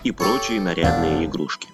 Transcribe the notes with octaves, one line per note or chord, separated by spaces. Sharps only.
G4 A4 C#5 C#6
E1 E2 D4 F5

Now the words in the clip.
и прочие нарядные игрушки.